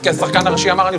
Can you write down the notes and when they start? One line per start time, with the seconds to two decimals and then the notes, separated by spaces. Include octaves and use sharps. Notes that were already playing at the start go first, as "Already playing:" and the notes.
Already playing: C3
0.12 D#3
0.19 C5
0.33 F2
0.48 A#4
0.55 D#3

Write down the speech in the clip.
כי השחקן הראשי אמר, אני